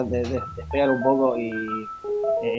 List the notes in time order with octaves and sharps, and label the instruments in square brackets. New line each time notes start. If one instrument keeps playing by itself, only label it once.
[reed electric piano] F2
E6
D#2
A5
G6
E5
E4
G6
E6
G#4
E5
A#4